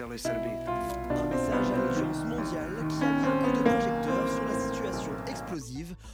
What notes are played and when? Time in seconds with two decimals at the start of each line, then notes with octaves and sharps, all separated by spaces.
0.25 B2 E4
0.67 C2 F4
1.10 B2 D4
1.31 C4
1.52 C2 B3
1.74 C4
1.95 D#3
2.38 D#2
2.81 D#3
3.01 C#4
3.23 D#2 C4
3.44 B3
3.65 B1 A#3
4.08 E3 C4
4.50 A2 C4
4.93 B1